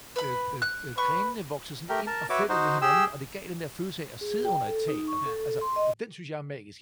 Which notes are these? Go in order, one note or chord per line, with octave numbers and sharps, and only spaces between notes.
B4 B5
F#6
B4 C#6
A3 G4 A#4
A#4 A5
F#4 B4 C#5 E5 D6
D#4 F#4 C5
G4 G#4 E6
G#4
G5
A4
D#4
C#6
A4
C6
D#5